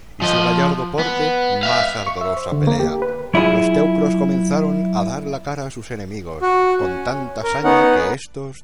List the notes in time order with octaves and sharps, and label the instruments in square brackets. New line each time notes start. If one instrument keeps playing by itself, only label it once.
[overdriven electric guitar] F3 D#5
B3
E5 F5
[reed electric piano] C#6
E5
C5
D3
A#3
G4
B4
[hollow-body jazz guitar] F#3 E4 F4 G#4
[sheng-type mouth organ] F#4
C#4
A#4
B3 C#4 D#4 F#5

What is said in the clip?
y su gallardo porte más ardorosa pelea. Los teucros comenzaron a dar la cara a sus enemigos, con tanta saña que éstos